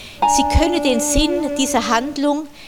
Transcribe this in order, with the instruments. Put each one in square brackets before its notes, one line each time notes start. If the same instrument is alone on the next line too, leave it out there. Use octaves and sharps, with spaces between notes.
[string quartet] D4 [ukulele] G#5 A#5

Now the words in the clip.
sie könne den Sinn dieser Handlung